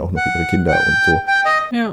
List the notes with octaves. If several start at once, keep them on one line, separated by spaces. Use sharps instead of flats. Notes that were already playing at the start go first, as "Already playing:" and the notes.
F#5
F#5
G5
G5
D#5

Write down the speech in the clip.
auch noch ihre Kinder und so. Ja.